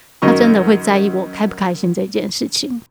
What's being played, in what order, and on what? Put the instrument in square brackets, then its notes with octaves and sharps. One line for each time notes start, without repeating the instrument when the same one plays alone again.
[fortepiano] F#2 D#3 D#4 C#6